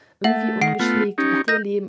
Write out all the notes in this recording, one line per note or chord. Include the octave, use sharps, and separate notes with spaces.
A3 E5 F#5 F#7
D#3 F#5 C7 D7
A3 B3 F4
C#4 D#4 G4
A#4 D#5 G6 A#6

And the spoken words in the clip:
irgendwie ungeschickt und hat ihr Leben